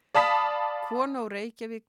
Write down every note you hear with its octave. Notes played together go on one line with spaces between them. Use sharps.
D5 F5 A5 B5 D#6 B6